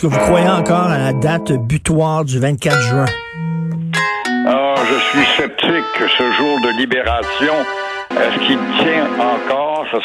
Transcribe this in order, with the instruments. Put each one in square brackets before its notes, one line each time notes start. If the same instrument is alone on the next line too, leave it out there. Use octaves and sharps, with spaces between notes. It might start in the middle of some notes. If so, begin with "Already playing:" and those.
[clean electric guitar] G#3 E4 G4 A4 C5 D#5
[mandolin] B4 F#5 F6
A#4
[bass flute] E3
[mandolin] G#4 C5 A#5
[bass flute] B3 [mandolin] F#4
[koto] A3 B3 [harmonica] E4 F#5 [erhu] D#6
[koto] B3 [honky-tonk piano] B6 C7 D#7
[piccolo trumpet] A4
A5
[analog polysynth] G4 D5 B5 F#6
G#3 B3 C4 F4 G#4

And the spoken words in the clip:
que vous croyez encore à la date butoir du 24 juin? Ah, je suis sceptique que ce jour de libération, est-ce qu'il tient encore? Ça